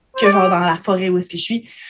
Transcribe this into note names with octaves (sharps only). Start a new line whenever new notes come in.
C5
D5
G4